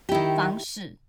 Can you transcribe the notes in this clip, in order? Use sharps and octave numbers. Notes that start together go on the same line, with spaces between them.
D#3 E4 G4